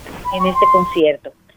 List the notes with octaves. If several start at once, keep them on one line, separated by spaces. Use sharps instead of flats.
B5
G5
C#6
G5
C6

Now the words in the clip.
en este concierto.